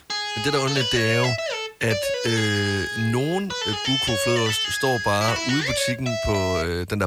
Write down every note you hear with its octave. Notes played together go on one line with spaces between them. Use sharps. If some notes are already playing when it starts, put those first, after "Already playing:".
G#4
A4
C#5
B4
C#5
E5
E5
A4
D5
C#5
B4
A4
G#4
B4
A4
G#4
A4
C#5
D5
B4
A4
G#4
E4
F#4
E4
F#4
D5
C#5
E5
E5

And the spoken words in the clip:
Men det, der er underligt, det er jo, at øh, nogen øh, Buko flødeost står bare ude i butikken på øh, den der